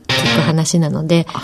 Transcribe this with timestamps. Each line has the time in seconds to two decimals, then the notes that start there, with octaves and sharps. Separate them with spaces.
0.10 C3
0.26 A#2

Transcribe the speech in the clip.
聞く話なので、